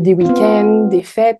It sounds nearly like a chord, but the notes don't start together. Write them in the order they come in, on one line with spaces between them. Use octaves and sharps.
F4 C4 B3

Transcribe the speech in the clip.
des week-ends, des fêtes.